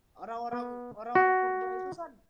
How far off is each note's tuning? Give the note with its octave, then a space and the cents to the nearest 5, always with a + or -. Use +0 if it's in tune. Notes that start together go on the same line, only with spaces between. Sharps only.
B3 -20
F#4 +10